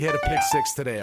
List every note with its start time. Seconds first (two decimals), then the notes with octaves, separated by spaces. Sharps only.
0.08 D5
0.23 F#5
0.37 G5
0.51 A5